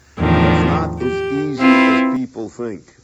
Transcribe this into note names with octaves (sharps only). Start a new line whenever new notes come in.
E2 A2 D#3 F3 D4
G4
C4 E4 F4 B4